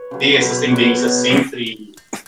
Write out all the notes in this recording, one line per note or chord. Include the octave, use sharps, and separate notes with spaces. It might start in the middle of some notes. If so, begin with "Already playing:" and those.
Already playing: B4 C#5
C#3 F#3
C#5
B2 F#3 B4
C#5
B2 F#3 C#5
B2 F#3